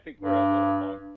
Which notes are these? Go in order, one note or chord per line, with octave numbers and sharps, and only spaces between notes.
G2